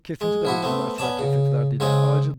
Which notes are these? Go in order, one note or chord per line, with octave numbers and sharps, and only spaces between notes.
G#3
F3 E4 F#4
A3 B3 C4
B3 C#4 D5 A5
C#3
C#3 G#3 C4 G#4